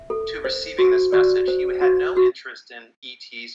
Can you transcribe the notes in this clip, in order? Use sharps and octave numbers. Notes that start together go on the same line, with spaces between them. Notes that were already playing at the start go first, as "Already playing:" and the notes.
Already playing: E5
A4
C5
F#4
F#4 D5
C5
F#4
F#4